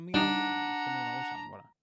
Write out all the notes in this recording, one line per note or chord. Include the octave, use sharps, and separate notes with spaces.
G3 D4 D#4 F#5 A#5